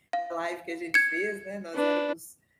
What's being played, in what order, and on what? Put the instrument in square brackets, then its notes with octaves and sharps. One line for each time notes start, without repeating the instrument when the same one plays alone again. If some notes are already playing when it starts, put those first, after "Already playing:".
[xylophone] F5
G#6 C#7
[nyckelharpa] D4 B4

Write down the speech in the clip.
na live que a gente fez, né? Nós éramos